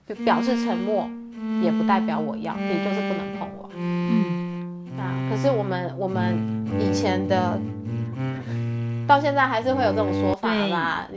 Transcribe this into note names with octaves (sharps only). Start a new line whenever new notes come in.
A#3
A3
G3
F3
C3
A2
G2
A2
A#2
C3
A#2
G2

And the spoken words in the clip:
表示沉默，也不代表我要，你就是不能碰我啊。嗯，啊，可是我们我们以前的，到现在还是会有这种说法啦。